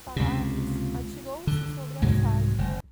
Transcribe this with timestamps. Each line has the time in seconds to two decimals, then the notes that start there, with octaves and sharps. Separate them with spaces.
0.16 C#2 C3
1.47 D3
2.02 C2 G#2 F#3 G#3
2.58 F#1